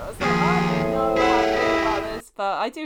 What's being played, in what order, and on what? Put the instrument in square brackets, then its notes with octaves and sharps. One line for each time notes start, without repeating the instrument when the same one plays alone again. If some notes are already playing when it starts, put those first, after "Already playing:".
[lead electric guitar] D#2 [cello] F3 G#4
[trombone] A2
[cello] E4 F#5 [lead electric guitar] G4 G#4
[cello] E4 D#5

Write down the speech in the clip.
I was like, oh, I don't know how I feel about this, but I do